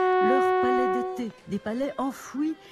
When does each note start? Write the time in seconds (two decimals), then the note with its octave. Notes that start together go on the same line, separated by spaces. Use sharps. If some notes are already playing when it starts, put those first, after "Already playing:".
Already playing: F#4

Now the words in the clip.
leur palais d'été, des palais enfouis